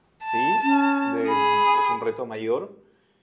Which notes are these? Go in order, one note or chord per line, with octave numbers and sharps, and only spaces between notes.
A5
C#4
G#4 B5